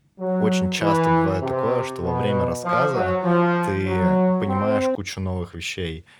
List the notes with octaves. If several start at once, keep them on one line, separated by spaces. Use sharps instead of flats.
F#3
E3
C3
B2
F3
F#3
F3
F#3
C4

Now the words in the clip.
очень часто бывает такое, что во время рассказа ты понимаешь кучу новых вещей.